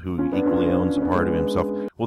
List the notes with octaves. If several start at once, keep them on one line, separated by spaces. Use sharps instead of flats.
C#4 F4
B3 D4
C#4 F4
C#4
B3 D4
G#3 B3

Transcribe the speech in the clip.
who equally owns a part of himself? Well,